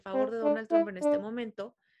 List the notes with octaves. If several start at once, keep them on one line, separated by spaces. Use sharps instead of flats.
C4
D4
E4
D4